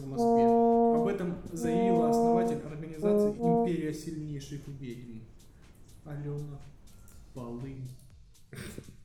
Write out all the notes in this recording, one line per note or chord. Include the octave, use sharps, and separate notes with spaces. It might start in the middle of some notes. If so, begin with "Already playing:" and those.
A#3
A#3
G#3
A#3